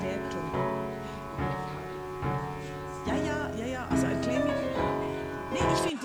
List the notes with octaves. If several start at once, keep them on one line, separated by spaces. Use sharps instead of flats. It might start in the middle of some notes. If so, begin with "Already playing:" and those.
Already playing: F#2 C#3 F#3 A3
F#2 C#3 F#3 A3 B4
F#2 D3 F#3
F#2 D3 F#3
F2 C3 E3 G#3
F2 C3 E3 G#3
D#5
D5
C#5
C5
F#2 C#3 E3 G#3 B4
C5
F#2 C#3 E3 G#3 B4